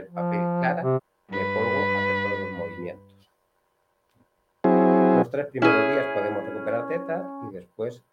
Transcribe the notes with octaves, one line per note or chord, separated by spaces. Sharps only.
F3
C3
G2 B4
F#3 C4 E4 G#4
C#4 E4 G#4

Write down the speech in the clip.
el papel clara, me pongo a hacer todos los movimientos. Los tres primeros días podemos recuperar teta y después